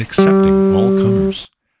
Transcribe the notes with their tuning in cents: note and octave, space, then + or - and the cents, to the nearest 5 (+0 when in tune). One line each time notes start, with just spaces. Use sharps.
G3 -20